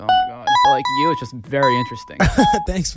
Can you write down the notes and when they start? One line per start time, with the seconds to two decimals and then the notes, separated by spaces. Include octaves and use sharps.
0.09 F#5
0.47 G#5
0.55 B5
0.65 G#5
0.85 B5
1.63 B5
2.39 G#5